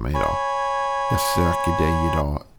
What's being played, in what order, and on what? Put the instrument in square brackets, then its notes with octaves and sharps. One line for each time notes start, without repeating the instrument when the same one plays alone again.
[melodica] C#5 G#5 B5